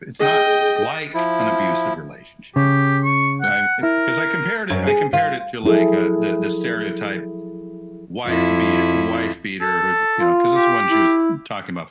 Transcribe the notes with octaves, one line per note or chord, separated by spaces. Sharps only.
G#4 D#5 G5
F3 E4
C#3 G4
C#6
F#5
E4 A#4
F#2
G#4
F4
F3 F#3 E4 G#4 A4
F2 E4
A4
F4
G4
E4